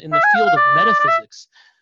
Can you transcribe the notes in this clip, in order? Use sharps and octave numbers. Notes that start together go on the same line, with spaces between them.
E5
G#5
F5
F5
D5
D5
E5